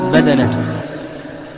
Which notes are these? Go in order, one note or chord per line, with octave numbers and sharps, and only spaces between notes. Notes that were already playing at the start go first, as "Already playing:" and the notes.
Already playing: F#3
B3
A1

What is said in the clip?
بدنة